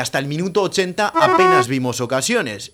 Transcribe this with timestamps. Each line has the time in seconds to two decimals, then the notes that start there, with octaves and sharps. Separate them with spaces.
1.15 E4
1.21 D#5
1.27 F#4
1.32 E4
1.38 F#4